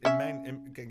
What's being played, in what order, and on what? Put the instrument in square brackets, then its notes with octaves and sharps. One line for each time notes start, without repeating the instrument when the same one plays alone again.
[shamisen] C#4 E5